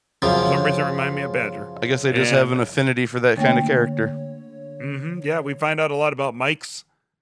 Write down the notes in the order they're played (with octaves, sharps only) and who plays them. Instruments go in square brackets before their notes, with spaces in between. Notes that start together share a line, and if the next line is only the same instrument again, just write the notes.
[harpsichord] F#2 C#3 F3
[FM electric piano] D3 C#5 [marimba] A3 A#3 G5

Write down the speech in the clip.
For some reason, remind me of Badger. I guess they just have an affinity for that kind of character. hmm Yeah, we find out a lot about Mike's